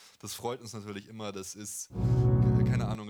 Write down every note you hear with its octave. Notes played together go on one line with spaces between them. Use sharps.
A1 D2 B2 F#3